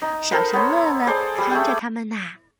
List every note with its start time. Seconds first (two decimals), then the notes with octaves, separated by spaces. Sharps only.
0.02 D#4
0.31 A4 A#4 C5 B5
0.53 B3 C#5 C6
1.07 G#4 A4 C5 D5
1.38 G3
1.51 A3 G#4 G5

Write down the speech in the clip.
小熊乐乐看着他们呢。”